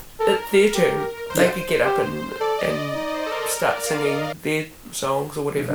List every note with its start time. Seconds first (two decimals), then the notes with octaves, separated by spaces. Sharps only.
0.20 A4 A#4
0.75 G4
1.30 C5
1.85 G4
2.40 A4 D5
2.59 D#5
2.77 D5
2.95 D#4 D#5
3.14 C5
3.26 A4
3.32 A#4
3.42 A4
3.50 A#4
3.68 D5
3.86 F5
4.05 D#5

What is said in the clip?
at their turn, they Yeah. could get up and and start singing their songs or whatever.